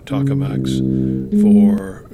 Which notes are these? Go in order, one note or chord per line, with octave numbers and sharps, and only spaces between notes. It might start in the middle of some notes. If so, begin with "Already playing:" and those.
C#3
C2
G#3